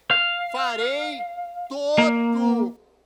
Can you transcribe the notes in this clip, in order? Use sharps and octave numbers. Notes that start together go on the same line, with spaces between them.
F5
A#3